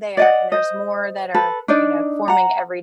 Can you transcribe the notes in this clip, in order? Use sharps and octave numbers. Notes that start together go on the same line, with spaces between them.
D5 D#5 F#5
C5 D#5
A4 B4
D4 D#4 D5
F#5 A#5